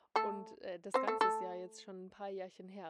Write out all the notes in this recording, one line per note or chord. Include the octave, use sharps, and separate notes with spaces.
A3 A4
C4 C5
A3 A4
A3 A4